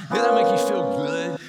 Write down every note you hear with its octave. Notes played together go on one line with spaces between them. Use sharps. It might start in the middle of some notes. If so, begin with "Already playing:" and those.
A#3 B3 C#4 F4